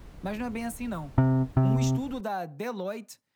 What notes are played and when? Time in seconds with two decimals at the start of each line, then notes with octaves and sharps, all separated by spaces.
1.18 C3
1.57 C3